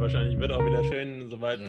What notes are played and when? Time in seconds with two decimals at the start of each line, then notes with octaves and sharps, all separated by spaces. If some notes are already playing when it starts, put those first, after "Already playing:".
Already playing: D#2 C3 C#5
0.16 C2
0.38 C2
0.60 C#3 A#4